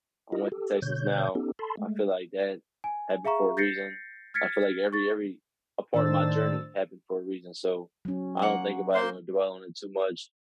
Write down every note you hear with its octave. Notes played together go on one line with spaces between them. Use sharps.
E4 F4 G4 A#4 D#5
G4 A4
B2 D3 C#5 G6
B3 C#4 D#4 G4 A4
A4 A5 B5 C6
G#3 A3
G#5
G#4 E5 F5 A#5 C#6
G6 A6 A#6 C7 C#7
F6 G#6 A6 B6 C#7
C#6 A6
A2 D#3 D4 C5 E6 A6
F#3 C#4
A#3 F#5
A#3 C5 C6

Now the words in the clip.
I went to Texans now. I feel like that happened for a reason. I feel like every every a part of my journey happened for a reason. So I don't think about it or dwell on it too much.